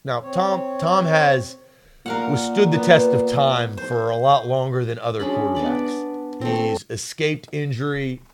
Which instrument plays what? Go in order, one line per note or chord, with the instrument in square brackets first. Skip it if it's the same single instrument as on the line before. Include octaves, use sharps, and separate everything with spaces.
[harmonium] C4 C#5
[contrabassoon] A#2 [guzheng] A#4 F5 F#5
[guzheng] B3
C5
[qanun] G#3 C#4 D4 B5
B3 D4 D5 B5
A3 C4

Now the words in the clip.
Now, Tom Tom has withstood the test of time for a lot longer than other quarterbacks. He's escaped injury.